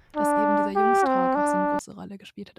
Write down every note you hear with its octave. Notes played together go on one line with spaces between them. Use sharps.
D4
G4
C4
D4